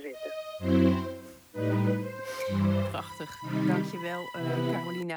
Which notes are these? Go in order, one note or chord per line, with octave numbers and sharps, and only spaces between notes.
D#5
F#2 F#3 C4 E4 C5
A2 G3 D#4 B4
C5
G2 E3 G3
B5
C3 D#3 G3 D#4
B5
C3 E3 B3 E4 B5